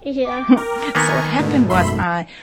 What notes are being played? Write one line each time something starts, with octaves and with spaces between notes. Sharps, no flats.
G5 D6
A#4
D#3 A#3 B3 G#5 A#5 C#6
G#2 B2 D3 A3
G#1 F#2 E5 B5 C6